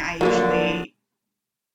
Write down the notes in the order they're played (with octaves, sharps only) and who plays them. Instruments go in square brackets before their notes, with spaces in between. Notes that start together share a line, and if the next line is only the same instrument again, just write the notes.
[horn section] D3 [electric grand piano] F3 [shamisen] F#3 G#3 A#3 [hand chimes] A#4